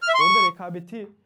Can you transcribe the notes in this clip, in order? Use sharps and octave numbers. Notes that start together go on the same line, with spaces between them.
F6
E5
C6
C#6